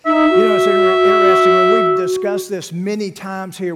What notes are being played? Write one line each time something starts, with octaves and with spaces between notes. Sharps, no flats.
D#4 E5
F#4